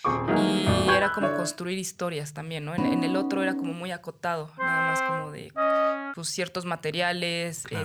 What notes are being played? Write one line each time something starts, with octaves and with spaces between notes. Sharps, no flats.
D#1 C4 G#4 C#6 D6
D#3 E3 F#3 G#3 A#3
G#1 E2 A2 D5
B4 G5 G#5 C#6 G6 G#6
B5 E6 F#6
D3 D4 E4 C#5
B3 C#4 D#4 B4
C4 C5
C#4 D#5